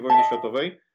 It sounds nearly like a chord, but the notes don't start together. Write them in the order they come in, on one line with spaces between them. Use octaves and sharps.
A5 E5 D#5